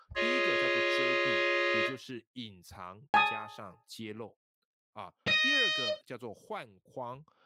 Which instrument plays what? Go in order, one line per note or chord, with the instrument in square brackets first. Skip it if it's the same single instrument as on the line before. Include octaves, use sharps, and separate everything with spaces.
[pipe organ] F4 G#4 C#5 D#5
[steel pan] G#5 A5 D#6
[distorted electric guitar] D#5